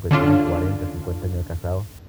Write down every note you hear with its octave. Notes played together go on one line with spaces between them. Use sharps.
D3 C#4 D4 F4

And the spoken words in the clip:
que tienen 40, 50 años de casados